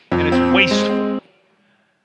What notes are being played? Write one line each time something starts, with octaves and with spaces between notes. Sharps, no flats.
F2
C4
C4
G#3
C4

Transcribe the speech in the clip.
and it's wasteful.